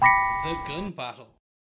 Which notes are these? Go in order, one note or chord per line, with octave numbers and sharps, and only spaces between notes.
G5 B5 D6 A#6 B6 C#7